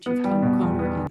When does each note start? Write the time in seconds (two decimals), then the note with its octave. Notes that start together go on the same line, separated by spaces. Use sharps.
0.06 B3
0.24 G3
0.42 B2
0.61 E2
0.79 B3